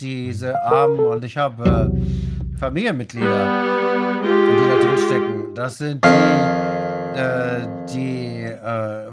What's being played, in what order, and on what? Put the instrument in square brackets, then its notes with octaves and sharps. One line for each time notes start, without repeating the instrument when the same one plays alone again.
[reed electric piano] G2
F5
A#4
A4
[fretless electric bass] B1 E2 C3 F#3
[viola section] G3 B3
G#3 F4 G4
[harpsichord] F2 D#3 F5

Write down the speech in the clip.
diese Armen und ich habe äh, Familienmitglieder, die da drin stecken. Das sind die, äh, die äh,